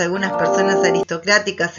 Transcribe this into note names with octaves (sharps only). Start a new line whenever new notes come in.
A#3
D4
F3
C3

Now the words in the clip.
algunas personas aristocráticas